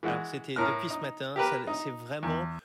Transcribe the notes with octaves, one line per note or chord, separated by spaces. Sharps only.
E3 G#3 F#4
A2 A#4 F6
D#4
G4 A#4 B4
D#4
E2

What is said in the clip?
Alors c'était depuis ce matin, c'est vraiment